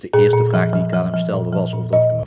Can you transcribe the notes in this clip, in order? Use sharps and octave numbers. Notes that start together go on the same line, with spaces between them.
A#2 G#4
A#2
F3
F3
F3
F3
A#2
F3
A#2
A#2 D#5